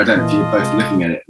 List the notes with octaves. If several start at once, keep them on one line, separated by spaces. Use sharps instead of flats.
A#2 E3 F4 D#5 A5
C3 G#3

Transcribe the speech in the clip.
I don't know if you're both looking at it.